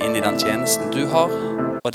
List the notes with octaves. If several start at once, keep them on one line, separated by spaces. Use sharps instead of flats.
A3 D5
E3
E5
C3
E5
C3
A3
E3
C3
C3
A3
E3
C3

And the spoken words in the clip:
inn i den tjenesten du har, og